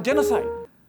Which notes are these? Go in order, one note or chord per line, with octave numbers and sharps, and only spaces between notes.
D#2 G#4
A#4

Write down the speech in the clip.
genocide.